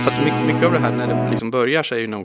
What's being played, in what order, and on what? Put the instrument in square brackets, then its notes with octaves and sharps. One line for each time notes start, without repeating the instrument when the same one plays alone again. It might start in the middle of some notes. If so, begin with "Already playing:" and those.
Already playing: [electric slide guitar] B2 [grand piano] G#3 D#4 G#4
[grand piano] A#2 G#3 D#4 G#4
G#3 D#4 F#4 C#5 E5